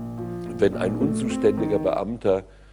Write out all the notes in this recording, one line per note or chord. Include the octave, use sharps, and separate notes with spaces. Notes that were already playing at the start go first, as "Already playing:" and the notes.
Already playing: A#1
F3
A#1
A#1
A3
C4
D#3